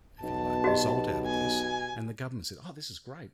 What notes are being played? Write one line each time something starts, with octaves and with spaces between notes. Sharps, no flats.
B1 B2 A5
F#4 G4 D#5
G#5